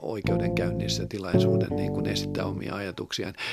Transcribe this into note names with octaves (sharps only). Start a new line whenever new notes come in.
A1 F3
A2 C#3 F#3 A3
G1 D3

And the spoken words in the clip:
oikeudenkäynnissä tilaisuuden niin kuin esittää omia ajatuksiaan.